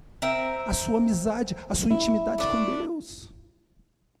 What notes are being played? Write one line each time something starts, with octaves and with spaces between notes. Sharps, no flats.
C4 A#4 E5
E4
A3 D4